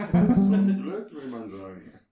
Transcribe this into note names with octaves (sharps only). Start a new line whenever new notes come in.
F3
G#3
B3
G3